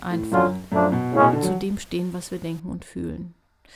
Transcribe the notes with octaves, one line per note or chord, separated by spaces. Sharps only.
A2
F#2 D3 F#3 C#4 F4
F#2 F3 A3 D4
B2
F#2 A2 C#3 G#3 C#4
B2
D3
F#3